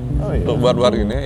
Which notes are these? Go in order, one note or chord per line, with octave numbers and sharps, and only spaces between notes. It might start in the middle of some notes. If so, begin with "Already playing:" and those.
Already playing: B2
D3
E2
D3
F#2
G#3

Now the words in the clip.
Oh, iya. untuk buat buat ini